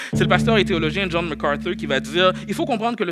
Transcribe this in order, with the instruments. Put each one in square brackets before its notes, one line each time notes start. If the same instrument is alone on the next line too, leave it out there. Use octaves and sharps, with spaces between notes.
[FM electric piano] C2 A2 D3 A3